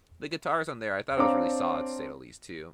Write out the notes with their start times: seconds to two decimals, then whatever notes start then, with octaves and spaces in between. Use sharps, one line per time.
1.17 C4 D4 C#5 F5 A#5 D6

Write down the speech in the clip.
the guitars on there, I thought it was really solid to say the least too.